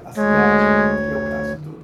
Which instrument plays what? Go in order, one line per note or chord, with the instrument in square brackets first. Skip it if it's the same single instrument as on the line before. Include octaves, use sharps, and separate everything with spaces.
[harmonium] D2 C#5 [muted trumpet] G#3